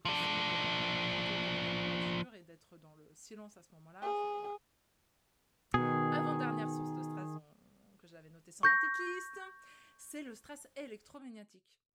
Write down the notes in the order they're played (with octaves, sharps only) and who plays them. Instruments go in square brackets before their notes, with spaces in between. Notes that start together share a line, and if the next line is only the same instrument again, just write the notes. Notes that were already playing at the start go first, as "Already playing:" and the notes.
[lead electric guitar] F3 D4
[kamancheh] G#4
[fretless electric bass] B2 [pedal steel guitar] D#3 G#4
[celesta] C#6 G6 A#6